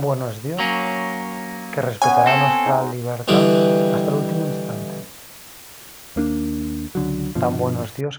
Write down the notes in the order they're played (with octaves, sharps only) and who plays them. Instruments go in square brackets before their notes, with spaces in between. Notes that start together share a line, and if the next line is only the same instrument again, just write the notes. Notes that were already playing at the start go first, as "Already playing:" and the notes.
[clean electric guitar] F#3 A#3 C#4
[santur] B3 C#4 F#5 [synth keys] G#5
[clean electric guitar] C4 A4
[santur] G#3 D#4
[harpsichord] B2 D3 E3 G3
[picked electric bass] D#2 A#3 D4
C#2 D3 F#3
G2 B2 D3 F3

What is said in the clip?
bueno es Dios que respetará nuestra libertad hasta el último instante. Tan bueno es Dios